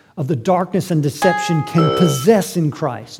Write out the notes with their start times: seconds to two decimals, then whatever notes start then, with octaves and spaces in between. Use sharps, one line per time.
1.22 G#4
1.78 C2 E6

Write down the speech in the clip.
of the darkness and deception can possess in Christ.